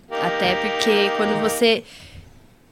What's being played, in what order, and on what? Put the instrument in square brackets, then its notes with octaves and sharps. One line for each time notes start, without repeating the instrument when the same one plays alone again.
[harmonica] A#3 D#4 G4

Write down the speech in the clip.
Até porque quando você.